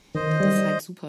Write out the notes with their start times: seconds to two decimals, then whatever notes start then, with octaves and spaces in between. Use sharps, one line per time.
0.15 D#3 C5 D#5
0.40 G3